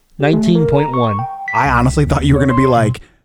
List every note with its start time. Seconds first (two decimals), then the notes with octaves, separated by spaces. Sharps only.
0.21 G4
0.33 A3
0.55 A#4
0.77 A#5
0.94 C#6
1.19 G5
1.48 B6
1.66 C2
2.07 D#2
2.36 C#5
2.50 C6
2.77 B2